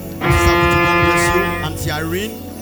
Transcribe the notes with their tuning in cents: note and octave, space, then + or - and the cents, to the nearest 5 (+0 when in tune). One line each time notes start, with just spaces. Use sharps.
F3 -20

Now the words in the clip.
Mrs. Akutu, God bless you. Auntie Irene,